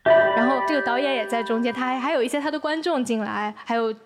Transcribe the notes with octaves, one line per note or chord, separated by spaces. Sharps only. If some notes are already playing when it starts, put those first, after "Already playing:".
G4 D5 E5 B5